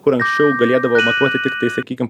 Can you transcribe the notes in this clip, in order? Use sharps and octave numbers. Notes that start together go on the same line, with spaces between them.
D6 G6 A#6
F#6 A#6 D#7 F#7